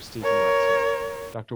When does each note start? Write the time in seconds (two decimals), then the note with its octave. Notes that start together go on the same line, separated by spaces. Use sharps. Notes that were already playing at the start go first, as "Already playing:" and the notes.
0.23 A#4 C#5